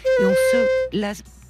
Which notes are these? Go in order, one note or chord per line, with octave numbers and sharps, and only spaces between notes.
C5
B4
C5